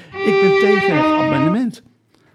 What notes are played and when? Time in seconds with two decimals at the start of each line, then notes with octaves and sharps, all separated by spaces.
0.17 G4
0.94 D#4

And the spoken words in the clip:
Ik ben tegen het amendement